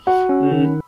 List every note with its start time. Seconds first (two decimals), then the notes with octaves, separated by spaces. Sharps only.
0.07 F#4 F#5
0.29 C#4
0.52 D#3